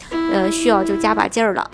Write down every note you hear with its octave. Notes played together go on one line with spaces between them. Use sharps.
E4
E4